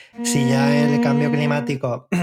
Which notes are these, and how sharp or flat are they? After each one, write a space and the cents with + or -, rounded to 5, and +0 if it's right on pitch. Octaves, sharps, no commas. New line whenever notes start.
A#3 +40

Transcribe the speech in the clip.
si ya el cambio climático,